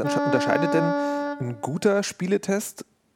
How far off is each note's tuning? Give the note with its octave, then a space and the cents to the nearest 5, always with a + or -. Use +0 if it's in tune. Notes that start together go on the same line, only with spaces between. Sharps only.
D4 -35